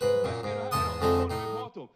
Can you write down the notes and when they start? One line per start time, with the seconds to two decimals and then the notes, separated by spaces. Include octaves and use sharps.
0.01 G#2 B4
0.24 F#2 A#2
0.43 G#2
0.71 E2 G#2 A5 C6 D#6
1.01 F2 D3 G#3 A3 D#4
1.30 A2 D#4